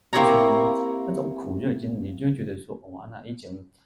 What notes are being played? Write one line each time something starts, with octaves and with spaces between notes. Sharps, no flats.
A#3 C4 E4 G4 C#5 A#5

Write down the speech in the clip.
一种那种苦就已经，你就觉得说，哇，那一整